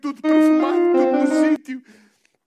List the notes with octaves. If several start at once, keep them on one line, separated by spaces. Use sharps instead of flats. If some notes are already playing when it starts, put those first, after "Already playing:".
D#4
F4
C4
D4
D#4